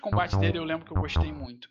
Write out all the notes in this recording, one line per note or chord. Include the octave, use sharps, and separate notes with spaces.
G#2
G2
F#2
E2